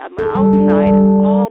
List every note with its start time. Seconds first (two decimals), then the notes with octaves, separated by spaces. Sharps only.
0.19 A4
0.35 G3
0.53 D4
0.70 A4
0.87 G3